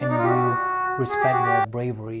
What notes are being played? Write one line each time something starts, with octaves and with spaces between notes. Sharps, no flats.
D4
D#4
F4
G4
F#4
G#4
G4
F#4
G4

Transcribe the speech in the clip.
and you respect their bravery.